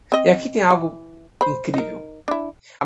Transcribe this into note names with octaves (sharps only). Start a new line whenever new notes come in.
C4 D#5
E3
C5 B5
D#4 A#4
D4 E4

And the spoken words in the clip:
E aqui tem algo incrível. A